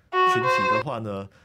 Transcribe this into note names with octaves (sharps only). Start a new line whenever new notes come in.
F#4
C5